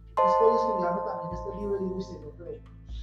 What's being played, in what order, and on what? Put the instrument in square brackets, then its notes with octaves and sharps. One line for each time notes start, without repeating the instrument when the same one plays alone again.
[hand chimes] C5 D#5 A5 C6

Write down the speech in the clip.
estoy estudiando también este libro y digo, Señor, pero